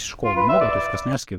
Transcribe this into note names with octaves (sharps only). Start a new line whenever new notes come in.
F4
B4
E5
D5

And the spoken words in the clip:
школ много, то есть в Красноярске